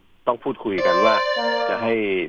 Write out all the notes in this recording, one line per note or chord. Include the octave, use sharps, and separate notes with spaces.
C5 D5
A#3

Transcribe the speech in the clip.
ต้องพูดคุยกันว่าจะให้